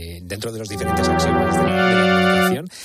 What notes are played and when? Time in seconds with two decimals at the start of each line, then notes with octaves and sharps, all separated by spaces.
0.70 E2 F#3 G4
1.68 F#3 D5 F5 F#5